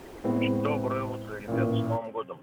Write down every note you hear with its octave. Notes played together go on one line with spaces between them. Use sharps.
A2 G#3 B3 C4
A1 A#2